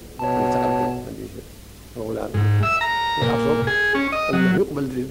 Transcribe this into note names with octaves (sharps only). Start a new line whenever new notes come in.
B2 C#5 A5
G#2
E5
A#5
A#2
G#4
C#4
D#5
F#3